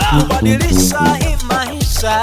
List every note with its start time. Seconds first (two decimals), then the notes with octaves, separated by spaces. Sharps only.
0.12 D3
0.41 A2
0.71 F#2
1.00 E2